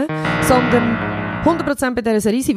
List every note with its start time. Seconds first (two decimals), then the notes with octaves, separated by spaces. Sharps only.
0.09 D#3
0.25 A#1
0.39 D#3
0.55 A#1
0.70 G#2
0.86 A#1
1.01 G#2
1.17 A#1
1.32 A#1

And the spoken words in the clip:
muss, sondern 100% bei dieser Serie sein.